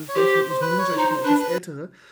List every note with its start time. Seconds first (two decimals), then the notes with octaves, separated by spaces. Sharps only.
0.09 C#5
0.15 G4 C5
0.50 C5
0.61 B4
0.78 C#5
0.90 E4
0.97 D#4 C5
1.10 C5
1.24 D4 B4
1.39 B4